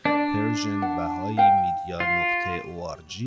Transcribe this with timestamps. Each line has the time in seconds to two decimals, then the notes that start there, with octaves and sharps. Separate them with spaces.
0.05 D4 D5
0.82 F#5
1.37 F5 G5
2.00 F4